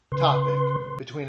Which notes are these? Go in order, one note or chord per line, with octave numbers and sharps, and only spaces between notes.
C#3 B4 C6